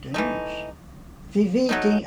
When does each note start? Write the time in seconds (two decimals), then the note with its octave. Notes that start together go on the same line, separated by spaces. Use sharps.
0.14 E3 A3 D#4
1.69 F#3 A3 D#4